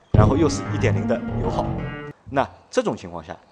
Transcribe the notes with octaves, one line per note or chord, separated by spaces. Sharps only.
F#2
C#4
G2
G#2
G#1
A#3
A#3
D1
A1
F1
D3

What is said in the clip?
然后又是一点零的油耗，那这种情况下，